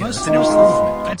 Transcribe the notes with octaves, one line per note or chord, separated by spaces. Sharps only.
G4
D#3
F4
G#3
B3